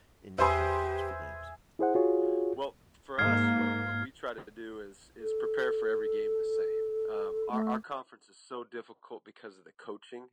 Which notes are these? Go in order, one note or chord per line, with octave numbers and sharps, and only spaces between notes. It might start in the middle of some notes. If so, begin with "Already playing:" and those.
E2 G4 G#4 B4 C5 E5 B5 C6
E4 G#4 C5 F#5
F4 F#4 G#4 C#5
G#2 A#3 F6 G#6 C7
A4
A3